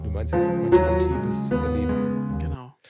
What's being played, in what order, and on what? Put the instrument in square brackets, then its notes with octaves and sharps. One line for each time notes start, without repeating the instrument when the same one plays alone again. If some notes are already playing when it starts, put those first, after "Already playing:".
Already playing: [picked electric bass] D#2
[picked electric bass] C#3 G#3 [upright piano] F3
[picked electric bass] D#2 [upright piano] F#3
[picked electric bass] C#3 G#3
[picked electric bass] D#2 [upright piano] B3
[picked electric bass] C#3 G#3
D#2